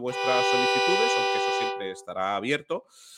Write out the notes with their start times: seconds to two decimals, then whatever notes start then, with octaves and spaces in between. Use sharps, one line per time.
0.12 G4 B4